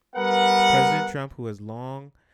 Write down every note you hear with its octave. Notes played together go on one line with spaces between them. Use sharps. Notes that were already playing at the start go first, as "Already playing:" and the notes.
G3 B3 A#4 B4 F#5